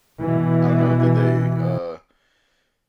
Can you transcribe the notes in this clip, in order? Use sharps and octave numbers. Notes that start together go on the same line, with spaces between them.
B2 E3